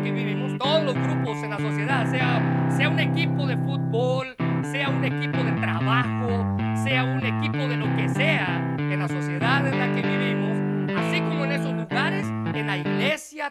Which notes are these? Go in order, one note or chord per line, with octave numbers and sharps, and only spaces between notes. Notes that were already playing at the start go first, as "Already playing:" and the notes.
Already playing: D3 G3
D3 G3
C3 E3
D3
D3
C3 E3
C3 E3
C3 E3
D3
C3 E3
D3
C3 E3
A2
C3
A2
G2
A2
C3
A2
D3
C3 E3
D3 G3
D3
C3 E3
D3
D3
C3 E3
D3 G3
D3 G3
G3
E3 A3
D3 G3
A2
E3
D3
D3 G3